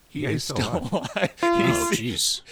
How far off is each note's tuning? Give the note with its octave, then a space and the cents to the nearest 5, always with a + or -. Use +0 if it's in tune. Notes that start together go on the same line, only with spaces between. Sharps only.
F4 -35